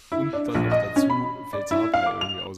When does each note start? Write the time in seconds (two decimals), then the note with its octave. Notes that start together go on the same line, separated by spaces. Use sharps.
0.12 E4
0.33 D4
0.55 A#1
0.72 D#5
0.96 C#4
1.10 B5
1.53 D5
1.71 E4
1.94 F5
2.06 D6
2.21 F7